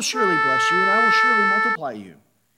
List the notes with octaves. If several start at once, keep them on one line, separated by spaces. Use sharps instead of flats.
A4